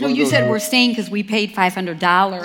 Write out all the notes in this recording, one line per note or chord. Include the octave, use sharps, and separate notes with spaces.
B2 D#5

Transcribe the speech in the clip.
No, you those... said we're staying because we paid $500.